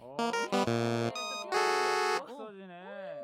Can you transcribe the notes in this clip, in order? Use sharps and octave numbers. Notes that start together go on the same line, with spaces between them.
A#3
A#4
G3 B3
A#2
D#6
F#4 G#4 A4